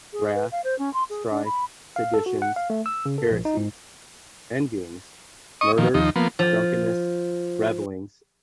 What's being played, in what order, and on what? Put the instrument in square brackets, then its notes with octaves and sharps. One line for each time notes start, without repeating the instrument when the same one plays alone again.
[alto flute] G#4
B4
F5
C5
C#4
C6
G#4
D4
B5
[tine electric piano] F5
A4
F#4
F#5
F5
A3
E6
C#3
A4
A#1
D#4
G#2
[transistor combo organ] D#5 C#6 D#6
A#2 D#3 F3
D#2 F3 D#4
F3 A#3 B3
[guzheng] F3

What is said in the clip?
wrath, strife, seditions, heresies, envyings, murders, drunkenness, revelings,